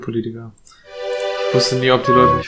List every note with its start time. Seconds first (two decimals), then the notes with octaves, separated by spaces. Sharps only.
0.82 G4 B4 D5
2.04 E2 D#3 B4 C#5